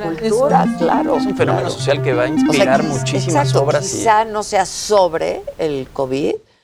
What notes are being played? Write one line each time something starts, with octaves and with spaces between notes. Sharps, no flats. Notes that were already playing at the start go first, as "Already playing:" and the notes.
Already playing: D#3
F3
A#3
D#4
C4
D#4
C4
A#2
C3
A#2
C3
C3
D#4
C4
D#4
A#3
C4
G#3
A#3
C3
C3